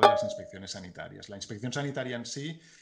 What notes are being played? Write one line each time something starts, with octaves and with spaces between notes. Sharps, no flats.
D5 D#5 G#5